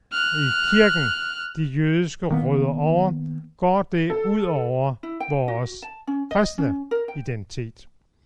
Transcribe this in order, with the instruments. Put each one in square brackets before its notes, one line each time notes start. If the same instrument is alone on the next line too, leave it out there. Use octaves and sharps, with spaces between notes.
[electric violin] F6 F#6
[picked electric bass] D#3 A#3 B3
[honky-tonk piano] A4
[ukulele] E4
G5
F#4
A5
C#4
D#5
C#4
A#4
G5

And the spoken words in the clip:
i kirken de jødiske rødder over, går det ud over vores kristne identitet.